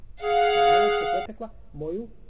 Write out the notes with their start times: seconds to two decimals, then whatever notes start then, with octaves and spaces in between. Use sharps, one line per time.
0.21 G#4 F5 F#5